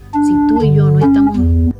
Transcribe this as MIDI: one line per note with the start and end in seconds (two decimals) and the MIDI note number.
0.14 0.55 62
0.61 1.00 50
1.02 1.26 61
1.36 1.66 40